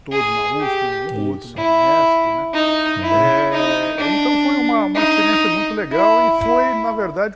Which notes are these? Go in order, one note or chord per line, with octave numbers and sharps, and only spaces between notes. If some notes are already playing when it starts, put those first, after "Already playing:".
G#4
G4
E4
D#4
E4
D#4
D4
D#4
E4
E4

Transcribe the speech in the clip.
todos na USP, um ou outro na Unesp, né? Uhum. É, então foi uma, uma experiência muito legal e foi, na verdade,